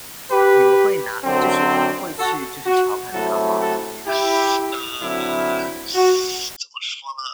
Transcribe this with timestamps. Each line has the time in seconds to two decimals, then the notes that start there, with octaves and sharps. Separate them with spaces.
0.31 G4 B4
1.25 F#2 D3 F#3 C4
2.19 F#4 A4
2.66 F#4
3.13 C3 F#3 A3 E4 F#4 A4
3.60 F#4 A4
4.07 E4 G4
5.01 D3 F#3 C4 E4
5.95 F#4